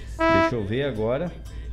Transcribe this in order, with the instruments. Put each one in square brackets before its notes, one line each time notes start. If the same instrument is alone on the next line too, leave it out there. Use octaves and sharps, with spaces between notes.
[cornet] E4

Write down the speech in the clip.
Deixa eu ver agora